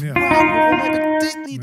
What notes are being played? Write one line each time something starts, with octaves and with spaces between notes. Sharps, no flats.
F4
D#4
F4
D#4
F4
D#4